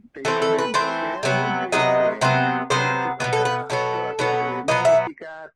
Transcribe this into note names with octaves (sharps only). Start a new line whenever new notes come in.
E3 A3 C4 A4
A4
B4
E3 A3 C4 C5
C3 F#3 B3
C3 F#3 B3 D#5
C3 F#3 B3 C5
C3 F#3 B3 C5
B2 F#3 B3 B4
A4
B4
B2 F#3 B3 A4
B2 F#3 B3
B2 F#3 B3 D#5
E5